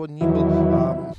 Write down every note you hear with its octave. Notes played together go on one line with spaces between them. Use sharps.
E2 D#3 E3 F#3 E4